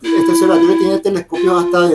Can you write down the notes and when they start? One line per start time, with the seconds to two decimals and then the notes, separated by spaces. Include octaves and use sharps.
0.05 E4
1.35 F4